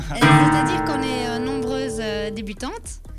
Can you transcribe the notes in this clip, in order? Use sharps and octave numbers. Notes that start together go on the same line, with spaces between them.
A2 D3 D#3